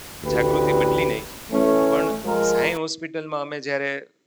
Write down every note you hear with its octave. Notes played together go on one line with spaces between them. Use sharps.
A1 D2 G4 B4
E3 A3 C#4
F3 G#3 A#4